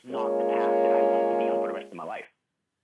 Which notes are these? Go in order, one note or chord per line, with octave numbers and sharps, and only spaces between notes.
G#3 A#3 C#4 F4 G#4 C#5